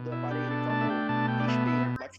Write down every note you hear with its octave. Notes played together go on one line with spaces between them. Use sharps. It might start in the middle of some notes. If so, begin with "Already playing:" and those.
Already playing: B2
E4
D4 G4
A4
A3 A5
E5
G5
B2 A5
G5
D5
B3 E5
E5